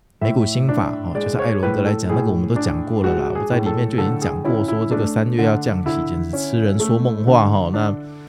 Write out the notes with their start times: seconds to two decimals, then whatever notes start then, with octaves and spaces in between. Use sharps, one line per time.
0.21 A2 E5
0.69 D4
1.15 G#3 D5
1.39 C#5
1.62 A2 B4
1.86 A4
2.09 A2 G#4
2.56 D4
3.04 G#3 F#4
3.35 G#4
3.51 A2
3.66 A4
3.98 D3 A4
4.22 G#4
4.45 C#4 E4
4.68 E4
4.91 A3 D4
5.38 D3
5.86 D3 E4
6.33 C#4
6.80 A3
7.27 D3
7.74 D4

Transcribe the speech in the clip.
美股新法，哈，就是艾伦哥来讲那个，我们都讲过了啦。我在里面就已经讲过，说这个三月要降息，简直痴人说梦话，哈。那